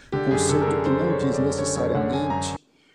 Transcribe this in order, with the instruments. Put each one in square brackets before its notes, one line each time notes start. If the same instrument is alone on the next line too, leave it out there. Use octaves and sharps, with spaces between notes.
[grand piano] D3 G4
F#2 G#4
D3 A4
A#4
D3 A4
F#2 C5
F#2
C#5
D3
D5
F#2
D3 C#5
F#2 C#5
D3 F#5
D3 G#5
F#2 A#5